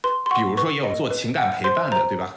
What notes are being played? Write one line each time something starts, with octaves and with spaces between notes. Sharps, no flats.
B4 C6
C6
F#5 C#6
B4 C#6
D#5
B4
F#5
C5 C6
C5 A#5